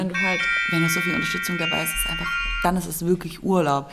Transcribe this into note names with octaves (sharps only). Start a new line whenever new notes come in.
C#6 G6 A#6 C#7 D7 E7
F6 A#6 B6 D7 E7 G7
D#7 F7
C#6 F6 C7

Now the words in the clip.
wenn du halt wenn da so viel Unterstützung dabei ist, ist einfach, dann ist es wirklich Urlaub.